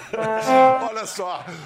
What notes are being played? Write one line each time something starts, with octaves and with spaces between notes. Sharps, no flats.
A3
C4